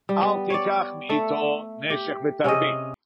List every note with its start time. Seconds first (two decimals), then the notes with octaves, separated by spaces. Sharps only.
0.09 G3
0.22 B3
0.50 C#5 D5
1.09 A3 A4 E5
1.90 G4
2.44 C3 C#4 G#4 D#5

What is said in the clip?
Al Tikach Mi'ito Neshech V'Tarbit.